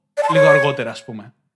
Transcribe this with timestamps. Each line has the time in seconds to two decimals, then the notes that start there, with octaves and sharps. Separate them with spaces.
0.18 D5
0.23 A5
0.29 C6
0.34 C#5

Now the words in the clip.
λίγο αργότερα, ας πούμε.